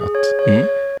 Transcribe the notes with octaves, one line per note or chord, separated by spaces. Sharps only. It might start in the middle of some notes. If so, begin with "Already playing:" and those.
Already playing: G#4
C#5
C#5
C#5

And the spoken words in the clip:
att mm.